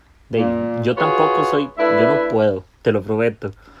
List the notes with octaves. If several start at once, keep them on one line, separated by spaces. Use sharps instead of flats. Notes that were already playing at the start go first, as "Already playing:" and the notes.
A#2
F4 F#4 G#4 B4 C#5
A3 D4 E4 B4 D5 E5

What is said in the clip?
de, yo tampoco soy, yo no puedo, te lo prometo,